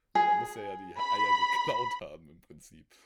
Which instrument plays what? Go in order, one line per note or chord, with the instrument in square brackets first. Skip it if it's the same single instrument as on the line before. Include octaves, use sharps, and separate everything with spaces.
[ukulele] G#4
[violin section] B5